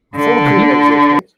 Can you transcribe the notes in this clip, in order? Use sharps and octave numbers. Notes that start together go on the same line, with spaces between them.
D3